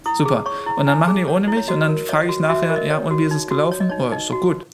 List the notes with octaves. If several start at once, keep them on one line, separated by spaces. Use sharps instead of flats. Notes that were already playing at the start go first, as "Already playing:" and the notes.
E4 D#6
G#4
C#5 C#6
E4
E4 G#5
G#4
C#5
E4
C#5
F#4 D#5
A#4
C#5 D#5
F#4
F#4 E5
D#5
A#4
D#5
C#5
F#4
D#4
F#4
C#5
D#5
D#4 C#5
D#4 D#5
F#4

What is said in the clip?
Super. Und dann machen die ohne mich und dann frage ich nachher, ja, und wie ist es gelaufen? Oh, ist doch gut.